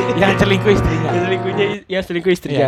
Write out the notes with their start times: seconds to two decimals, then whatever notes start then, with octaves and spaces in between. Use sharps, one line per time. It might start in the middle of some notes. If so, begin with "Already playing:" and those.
Already playing: A#2 F#3 B3 B4
0.25 A#2 F#3
0.67 A#2 F#3
1.08 A#2 F#3 F4 F5
1.51 D#3 F#3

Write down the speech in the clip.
yang selingkuh istrinya. yang selingkuhnya yang selingkuh Iya, istrinya.